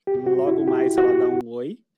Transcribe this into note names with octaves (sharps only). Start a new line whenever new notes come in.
G4
F#4
E4
G4
F#4